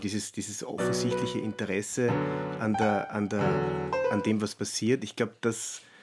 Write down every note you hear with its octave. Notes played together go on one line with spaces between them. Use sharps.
B1 B2 F#3 B3 D5
B4
F#2 D3 F#3 B3 D4
G5
F#5
G5
E2 D3 F#3
C5
B4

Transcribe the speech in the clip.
dieses, dieses offensichtliche Interesse an, der, an, der, an dem, was passiert, ich glaube, das,